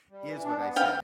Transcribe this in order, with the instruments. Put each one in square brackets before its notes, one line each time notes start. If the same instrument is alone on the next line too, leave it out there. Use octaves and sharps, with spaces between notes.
[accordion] G3
E3
D4
B3
[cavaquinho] F5 G5